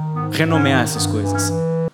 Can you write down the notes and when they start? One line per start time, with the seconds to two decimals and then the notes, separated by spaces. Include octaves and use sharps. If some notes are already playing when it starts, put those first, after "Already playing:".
Already playing: D#3
0.13 G#2 B3
0.39 G#2
0.53 C#4
0.66 D#3
0.93 G2 B3
1.20 E3
1.33 C#4
1.46 E3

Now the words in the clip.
renomear essas coisas?